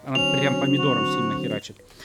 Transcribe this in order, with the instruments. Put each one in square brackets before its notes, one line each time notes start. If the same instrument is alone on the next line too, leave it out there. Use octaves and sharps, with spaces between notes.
[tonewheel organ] D3 F#3 C4 [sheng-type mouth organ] C#4 [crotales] F7
[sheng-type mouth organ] F#4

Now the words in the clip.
Она прям помидором сильно херачит.